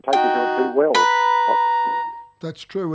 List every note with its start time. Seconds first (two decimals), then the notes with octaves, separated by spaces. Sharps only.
0.13 D#4 F#4 G5
0.95 B4 A#5 B5